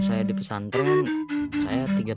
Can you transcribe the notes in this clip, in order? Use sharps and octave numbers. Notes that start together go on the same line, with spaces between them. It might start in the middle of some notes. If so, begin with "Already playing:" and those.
Already playing: G3
G4
F#4
D#4
D4
D4
C4
G3